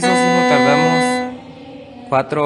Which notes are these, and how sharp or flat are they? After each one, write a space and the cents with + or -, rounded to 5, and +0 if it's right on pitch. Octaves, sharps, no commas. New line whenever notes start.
B3 +20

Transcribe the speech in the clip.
Sosimo, tardamos cuatro